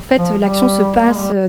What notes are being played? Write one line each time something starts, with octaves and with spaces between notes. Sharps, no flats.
F3
G3
A#3
G#3
G3